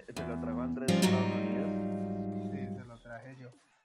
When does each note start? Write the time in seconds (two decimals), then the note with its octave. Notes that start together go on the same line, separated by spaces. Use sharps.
0.16 E2
0.88 F3 G3 C#4 D#4 F4
1.02 G#2 F#3 G3 D#4 F4